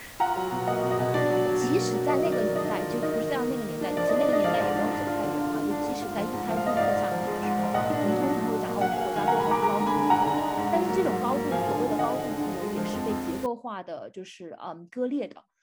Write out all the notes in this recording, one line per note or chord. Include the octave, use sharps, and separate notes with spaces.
F4 F#5 A#5
F#3
B2
A#3 D#5 F#5
B2
D#5
B2
D4 D5
F#3
F#3
B2
A#3
F#3
F#3 D#5
D#3
D5
D#3
D4 D#5
F4
D5
D#3
D#3 D#5
D#3
A#3
D#3
A#3
D4
F3 D5
D4 D#5
D5
D4 D#5
F3 D5 F5
G#2
D4
D4
F4
D3
F4
D3
D4
G#2
F4
F3
G#2
F3
F5
F4 D#5
G#2 D5 F5
G#2
F3
G#3
G#2
F3
A#2 D#5 F#5
D4
F#3
D4
D4
F#3
A#3
A#3 F#5
F5 G#5
F#3
D#3 F5 G#5
A#3 F#5 A#5
G#5 B5
D#3 A#5 D6
G#3 A#5 D6
D3
G#5 B5
D3
D3 F#5 A#5
D3
D#4
G#2
F#3
A#3
G#2
A#3
A#3
F3 F5 G#5
D3
D3
D3 D#5 F#5
D3
D3
F3
G#3
F3
F2
F2